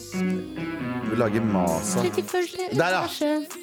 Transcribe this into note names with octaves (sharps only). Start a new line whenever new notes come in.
F#3
E3
B2
A2
G#2
F#2
G#2
F#2
G#2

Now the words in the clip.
Vi lager Masa. Der, ja.